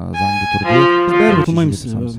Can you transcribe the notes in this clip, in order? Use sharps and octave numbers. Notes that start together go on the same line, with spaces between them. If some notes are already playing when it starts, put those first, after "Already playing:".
G#5
F3
F3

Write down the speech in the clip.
заңды түрде біз бәрібір ұтылмаймыз тырысамыз.